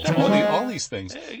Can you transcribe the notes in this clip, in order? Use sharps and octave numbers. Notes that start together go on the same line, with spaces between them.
E3
C#4
G#3